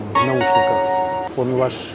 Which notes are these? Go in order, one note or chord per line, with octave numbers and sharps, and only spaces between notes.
C#4 A#5 C#6
F#5 A#5
A#5